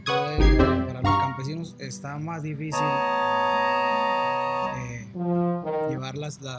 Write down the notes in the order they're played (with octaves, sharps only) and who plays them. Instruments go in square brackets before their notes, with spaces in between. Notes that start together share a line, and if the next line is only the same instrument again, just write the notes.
[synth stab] B4 F#5 C#6 D#6 G#6
G#1 C#2 D#4 G4 G#6 C7
F2 C4 G4 C5 D5 E5
G2 F5 A#5 C#6 F6
[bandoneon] B3 C#5 D#5 A5 A#5
[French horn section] F3
D#3